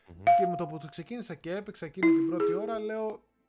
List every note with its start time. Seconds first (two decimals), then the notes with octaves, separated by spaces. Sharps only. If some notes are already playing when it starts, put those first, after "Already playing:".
0.27 F5
2.03 E4
2.40 G#4